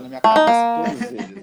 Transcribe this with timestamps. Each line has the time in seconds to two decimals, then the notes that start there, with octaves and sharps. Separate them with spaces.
0.24 A3
0.36 D#4
0.47 A#3